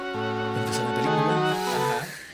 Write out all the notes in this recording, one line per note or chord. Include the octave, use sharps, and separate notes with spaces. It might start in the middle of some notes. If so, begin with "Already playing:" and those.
Already playing: C#4 F#4
A2
C#4
A3
D#3 G#4
F#4
F#3
G#4
B3
A4